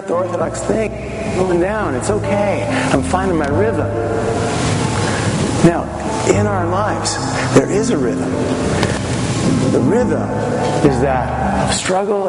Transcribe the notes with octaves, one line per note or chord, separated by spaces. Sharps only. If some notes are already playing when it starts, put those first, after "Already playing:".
A2 F4
B1
B1
D2
D2
D2
A1 E4
A1
D4
A2
D3 C4
E1
E1
G#1 D4
G#1
F4
E3
G#1 B3
G#1
A3
G#1
E3 G#3
D2
E3
E3 A3
G#1
E3
E3
C3
C3
F1 C4
F1 C4
F1 D4
C2
C3
E3
A1 C4
E3
G#3
A3
A1
D3
D3
D2
B2
C2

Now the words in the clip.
got the Orthodox thing going down. It's okay. I'm finding my rhythm. Now, in our lives, there is a rhythm. The rhythm is that of struggle